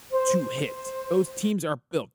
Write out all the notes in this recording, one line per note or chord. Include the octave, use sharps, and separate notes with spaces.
C5
C5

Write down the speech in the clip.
to hit. Those teams are built.